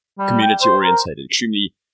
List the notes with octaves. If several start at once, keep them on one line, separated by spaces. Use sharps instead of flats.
G3
G5
C5
A#4